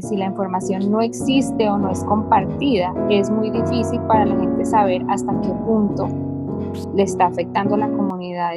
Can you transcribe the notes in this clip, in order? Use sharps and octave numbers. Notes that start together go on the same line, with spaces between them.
A#2 A#3 E4 G#4
B1 A#2 F#3 B3
A#1 G#2 D#3 A#3 C#4
G#1 F#2 E3 B3
E2 D#3 G#3 B3
B2 G#3 B3 E4
F#2 D#3 A#3 E4
A#1 A#2 G#3 C#4 F#4
B1 B2 F#3
A#1 G#2 E3 G#3 D#4
F#2 C#3 E3 B3 D#4
F#2 E3 G#3 B3
B1 B2 F#3
A#2 G#3 C#4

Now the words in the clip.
si la información no existe o no es compartida, es muy difícil para la gente saber hasta qué punto le está afectando a la comunidad